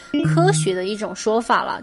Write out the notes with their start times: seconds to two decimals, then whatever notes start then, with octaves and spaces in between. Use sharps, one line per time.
0.14 D4
0.19 E4
0.24 D#3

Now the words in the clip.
科学的一种说法了。